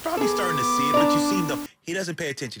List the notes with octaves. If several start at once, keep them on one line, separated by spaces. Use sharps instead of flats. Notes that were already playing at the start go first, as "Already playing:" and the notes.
B3 G#4 A4 D6
D4 D5 A#5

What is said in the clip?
probably starting to see it, but you see him though, he doesn't pay attention.